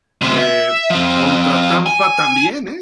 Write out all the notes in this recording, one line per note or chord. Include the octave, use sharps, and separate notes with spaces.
D2 C3
E5
F3 C4
G#5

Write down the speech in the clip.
Eh, contra Tampa también, ¿eh?